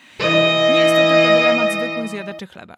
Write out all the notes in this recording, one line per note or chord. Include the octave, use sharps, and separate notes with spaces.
E3 D#5